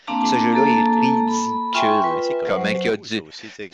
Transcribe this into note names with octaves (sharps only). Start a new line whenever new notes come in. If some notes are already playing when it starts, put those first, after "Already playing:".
A#3 C4 D4 F5 A5 A#5
A#3 A4 A5 A#5
B5
F4 E5 G5 G#5 C6 C#6
B4
F#3 C5 F#5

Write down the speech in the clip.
Ce jeu-là est ridicule. Mais c'est cool. Comment c'est qu'il y a du- aussi,